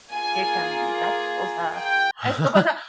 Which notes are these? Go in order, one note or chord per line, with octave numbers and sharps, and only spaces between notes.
A#3 F4 G#4 G#5
G5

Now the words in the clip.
qué candidato. O sea, esto pasa.